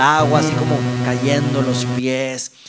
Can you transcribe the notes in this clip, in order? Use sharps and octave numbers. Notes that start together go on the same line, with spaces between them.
B2
D#3
B2
B2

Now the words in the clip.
agua, así como cayendo los pies.